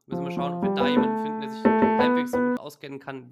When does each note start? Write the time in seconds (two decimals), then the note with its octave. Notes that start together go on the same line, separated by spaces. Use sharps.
0.12 F3
0.37 F3
0.62 G3
0.80 B3
0.97 A3
1.65 A3
1.82 A3
1.99 B3
2.33 B3